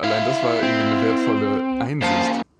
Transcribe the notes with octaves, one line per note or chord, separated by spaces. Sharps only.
E4 F5
C4
A#2 C#3 C5 F5 A5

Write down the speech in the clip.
allein das war irgendwie eine wertvolle Einsicht.